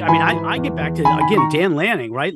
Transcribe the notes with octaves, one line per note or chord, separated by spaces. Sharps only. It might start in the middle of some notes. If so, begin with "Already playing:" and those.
Already playing: G#2
E3 G#5 B5
E3
E2
E2
D#3 G#5 B5
G#5 B5
D#3
A#5 C#6